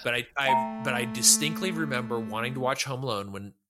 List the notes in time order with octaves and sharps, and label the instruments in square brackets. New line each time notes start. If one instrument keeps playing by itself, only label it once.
[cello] A3 [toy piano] E5 G5 A#5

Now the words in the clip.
But I, I, but I distinctly remember wanting to watch Home Alone when,